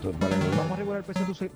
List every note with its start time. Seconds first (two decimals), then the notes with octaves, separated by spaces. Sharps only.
0.21 G3
0.31 F#3
0.41 D#3
0.52 E3
1.16 F#3